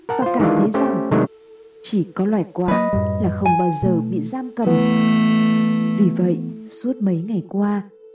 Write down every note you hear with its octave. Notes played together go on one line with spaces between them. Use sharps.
A#4 F#5 A5
F4 C5
D#3 E3 G#3 D4 F4
A3 C#4 G4 C5
C3 D#3 F#3 G#3 A3 D4
F#3 A#3 B4 D#5
F#2 A2 G3
G#5
B2 A3
E3 A3 B3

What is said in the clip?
và cảm thấy rằng chỉ có loài quạ là không bao giờ bị giam cầm. Vì vậy, suốt mấy ngày qua